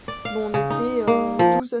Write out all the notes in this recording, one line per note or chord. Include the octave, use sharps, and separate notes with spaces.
D5
F5
C#3
D#4
A#3
F3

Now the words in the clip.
bon, on était 12